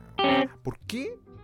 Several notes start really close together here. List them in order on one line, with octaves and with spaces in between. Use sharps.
G4 C#4 C4